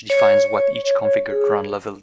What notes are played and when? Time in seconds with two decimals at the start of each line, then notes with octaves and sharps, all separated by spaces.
0.10 C#5
1.30 G#4